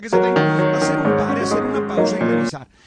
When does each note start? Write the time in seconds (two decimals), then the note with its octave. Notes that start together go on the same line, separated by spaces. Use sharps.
0.12 F#3 F#4 A#4
0.36 D#3
0.59 F#3
0.82 D#3
1.05 G#2 G#4 C#5
1.28 C#4
1.41 F#4
1.51 G#3 D#4 G#4
1.74 G#3
1.97 F#3 A#3 D#4
2.21 A#2
2.28 A#3